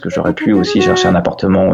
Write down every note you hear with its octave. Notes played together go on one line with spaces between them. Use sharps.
C#5
D#4
D#4
F#4
G#4
F#4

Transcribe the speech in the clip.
que j'aurais pu aussi chercher un appartement